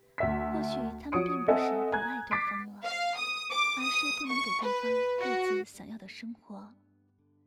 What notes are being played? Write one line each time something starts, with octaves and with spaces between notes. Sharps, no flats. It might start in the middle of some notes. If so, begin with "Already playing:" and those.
D2 E5 B6
F3 F#4 C#5 D#6 C#7 D7
C4 A4 D#5 E5 F#5 G#5
G#5 A#5 F#6 G#6
D6 A6 B6 C7 D7
F5
D#6
D6
D#6
C#6
B4
F#4